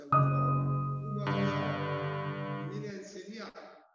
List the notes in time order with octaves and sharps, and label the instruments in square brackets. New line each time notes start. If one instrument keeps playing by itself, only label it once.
[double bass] F#1 [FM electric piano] C#3 [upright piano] D#5 D#6
[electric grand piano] G2 [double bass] D3